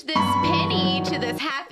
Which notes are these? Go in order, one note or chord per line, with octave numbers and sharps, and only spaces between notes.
G2 B5 C#6
E3
F#3
D#3